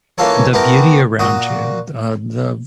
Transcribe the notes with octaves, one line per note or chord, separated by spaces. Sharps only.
E3 A#3 C#4 F4 A4 C#5
A3 B3 C4 E4 G4 A#4
A#2 F#4 D#6